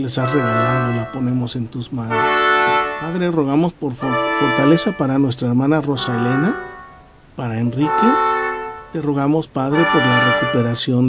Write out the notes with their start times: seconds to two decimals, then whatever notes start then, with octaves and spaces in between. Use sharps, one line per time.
0.20 D4 F#4 C5 E5
2.11 A3 D4 F#4 A4
4.01 E4 A4 D5
5.91 G3 B3 F#4
7.81 C4 F#4 A4
9.71 G3 D4 A4 D5